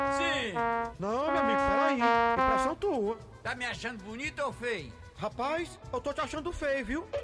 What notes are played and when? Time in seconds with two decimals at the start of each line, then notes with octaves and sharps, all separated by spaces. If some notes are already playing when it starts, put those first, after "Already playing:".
Already playing: C#4
0.55 A#3
1.28 C#4
2.00 A#3
2.37 C4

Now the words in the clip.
Sim. Não, meu amigo, peraí. Impressão tua. Tá me achando bonito ou feio? Rapaz, eu tô te achando feio, viu?